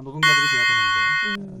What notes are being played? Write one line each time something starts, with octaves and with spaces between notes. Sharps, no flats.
C#6 F#6 A#6 C7 G7